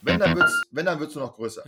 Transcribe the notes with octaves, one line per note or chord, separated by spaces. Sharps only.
F2
E2
F6